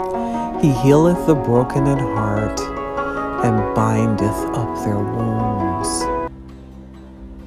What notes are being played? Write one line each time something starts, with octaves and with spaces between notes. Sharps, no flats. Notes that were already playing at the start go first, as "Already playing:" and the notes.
Already playing: F#3
A#3
D#4
F#3
F#3
C#4
G#4
F#3
C#4
E4
B4
C#4
E5
G#4
C#5
C#4
D#5
F#4
B4
C#4
C#5
E4
G#4
B3
B3
F#4
C#5
B3
E4
G#4
B4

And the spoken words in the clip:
He healeth the broken in heart and bindeth up their wounds.